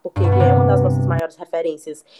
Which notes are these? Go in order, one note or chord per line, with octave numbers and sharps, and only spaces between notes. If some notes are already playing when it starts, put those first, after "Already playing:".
G2
B2
B3
C3